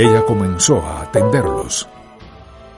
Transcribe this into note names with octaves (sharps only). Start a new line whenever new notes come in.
A4
C#5
B4
G4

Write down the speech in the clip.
ella comenzó a atenderlos.